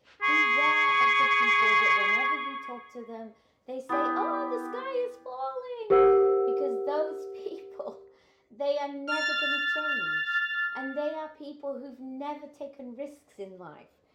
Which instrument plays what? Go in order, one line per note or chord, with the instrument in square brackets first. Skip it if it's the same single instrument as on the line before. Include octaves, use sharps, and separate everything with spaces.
[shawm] G#4 [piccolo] C#6
[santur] B3 G4 [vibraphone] E4
[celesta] G4 A#4 C5 F#5 E6
[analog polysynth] F6 A6